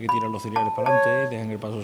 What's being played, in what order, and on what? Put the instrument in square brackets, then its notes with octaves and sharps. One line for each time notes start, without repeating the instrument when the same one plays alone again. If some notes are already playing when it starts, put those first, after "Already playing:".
[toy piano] B5
A5
[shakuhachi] C5
[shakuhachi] C#5 [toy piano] A5